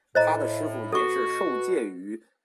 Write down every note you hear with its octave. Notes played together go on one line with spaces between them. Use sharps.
A2 C5 D#5 A#5
B2 F#4 A4 C#6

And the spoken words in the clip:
他的师傅也是受戒于